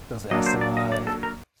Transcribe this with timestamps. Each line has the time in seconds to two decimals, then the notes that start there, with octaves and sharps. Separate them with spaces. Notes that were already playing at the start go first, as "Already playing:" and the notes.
0.31 F#3 A#3 D4 D#5
0.46 C5
0.61 D5
0.77 D#5
0.92 D5
1.07 A4
1.23 A#4